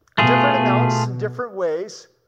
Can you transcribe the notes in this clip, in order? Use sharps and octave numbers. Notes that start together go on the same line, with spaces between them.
B2 A3 F4 G#4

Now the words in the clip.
different amounts in different ways